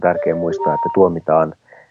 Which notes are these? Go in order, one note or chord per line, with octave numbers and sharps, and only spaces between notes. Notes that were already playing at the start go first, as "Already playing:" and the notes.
D5
D5
D5
G4
A#5